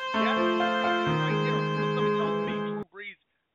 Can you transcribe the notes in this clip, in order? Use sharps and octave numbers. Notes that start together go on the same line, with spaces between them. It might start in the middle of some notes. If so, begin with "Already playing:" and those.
Already playing: C5
A3
F3
F4
F4
D#3
G#3
G#3
G#3
G#3
E3
G#3